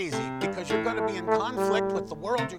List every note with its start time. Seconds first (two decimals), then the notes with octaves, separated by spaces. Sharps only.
0.12 C3 A3
0.41 G2 G3
0.70 A2 A3
0.99 A3
1.28 A3
1.57 G3
2.38 C3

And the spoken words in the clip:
easy because you're going to be in conflict with the world, you're